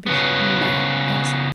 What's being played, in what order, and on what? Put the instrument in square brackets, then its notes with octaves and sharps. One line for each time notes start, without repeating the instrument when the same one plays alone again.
[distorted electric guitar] C#3 B3